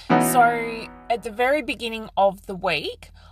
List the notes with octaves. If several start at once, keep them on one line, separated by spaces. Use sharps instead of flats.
B2 E3 B3 C#4 D#4 F#4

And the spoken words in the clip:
so at the very beginning of the week,